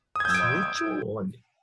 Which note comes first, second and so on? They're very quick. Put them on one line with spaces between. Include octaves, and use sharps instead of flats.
D#6 G#6 G6 E6 D7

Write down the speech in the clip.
まあ成長わかんね